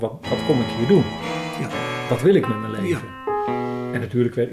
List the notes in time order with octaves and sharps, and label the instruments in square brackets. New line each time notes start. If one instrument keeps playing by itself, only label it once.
[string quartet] E2 A2 G#5 B5
D#3 E3 A#3 B4 F5
B2 D3 C#5
[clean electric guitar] C4
[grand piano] G#4
[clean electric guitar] B2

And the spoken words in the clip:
wat, wat kom ik hier doen? Ja. Wat wil ik met mijn leven? Ja. En natuurlijk,